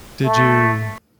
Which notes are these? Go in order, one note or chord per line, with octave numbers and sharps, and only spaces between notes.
A3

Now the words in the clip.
Did you